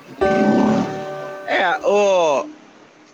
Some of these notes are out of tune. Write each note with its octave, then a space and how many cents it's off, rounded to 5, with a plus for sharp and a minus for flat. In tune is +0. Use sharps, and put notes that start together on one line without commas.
G4 -45 D5 +0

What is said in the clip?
É, o.